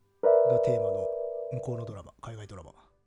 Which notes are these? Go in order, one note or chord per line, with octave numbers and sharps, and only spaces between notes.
A#4 B4 D5 E5